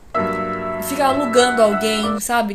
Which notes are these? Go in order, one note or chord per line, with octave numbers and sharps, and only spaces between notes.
G2 F#3 A#3 E5 E6
E5 E6
F#5 F#6
E5 E6
A#3 D5 D6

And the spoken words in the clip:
fica alugando alguém, sabe?